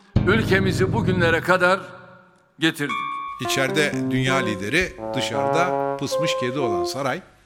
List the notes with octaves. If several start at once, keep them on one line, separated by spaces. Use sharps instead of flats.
E1 G#2 C3 D#3
C#6 D6
F4
G3
C3
F#3 C5
A2
C#3
C#3
C5
F4